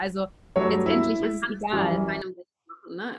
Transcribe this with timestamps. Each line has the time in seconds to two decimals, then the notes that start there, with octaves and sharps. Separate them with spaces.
0.56 G2 F#3 A3 C#5
0.86 E4
1.73 F#2 E3 G3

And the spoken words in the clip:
Also letztendlich ist es egal. Machen, ne?